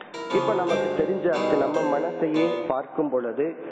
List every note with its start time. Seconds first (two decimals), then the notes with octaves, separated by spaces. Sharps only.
0.14 E4 A#4
0.30 C#3 E3 F3 B3
0.67 D2 G2 G#3 C5 D6
1.33 B2 D#3 G3 E4 G#4
1.74 E2 C5
2.34 A#2 B3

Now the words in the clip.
இப்ப நமக்கு தெரிஞ்சாச்சு நம்ம மனசையே பார்க்கும் பொழுது